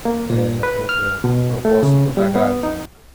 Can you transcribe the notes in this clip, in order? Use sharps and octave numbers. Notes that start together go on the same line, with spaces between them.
A#3
A#2
B4
F6
B2
A3
C#3
G3
B3
D#4